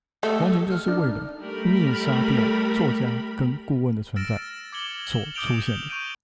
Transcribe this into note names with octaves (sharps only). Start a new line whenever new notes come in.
A3 G4 A4 D#5
F6
D4 D#4
G3 A3 A#4 B5
E6 F6 A6 A#6 D7 E7
D6 G#6 C#7 F#7 G7
D6 D#6 G6 D7 F7 G7
C#6 G6 D7 D#7 F7